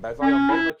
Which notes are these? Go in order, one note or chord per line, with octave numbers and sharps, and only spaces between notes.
C#4
E4